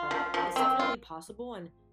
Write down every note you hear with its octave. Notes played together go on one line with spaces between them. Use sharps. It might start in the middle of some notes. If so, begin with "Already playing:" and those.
Already playing: F4
F3
F3
C4
F4